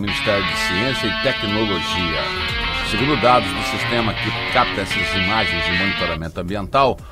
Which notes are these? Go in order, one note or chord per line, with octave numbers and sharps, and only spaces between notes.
C#3
F#3
A3
A3
F#3
A#3
C4
A#3
F#3
D#3
C#3
C3
A#2
A#2
F#2
F#2
A3
A3
A3
A#3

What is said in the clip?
Ministério de Ciência e Tecnologia. Segundo dados do sistema que capta essas imagens de monitoramento ambiental,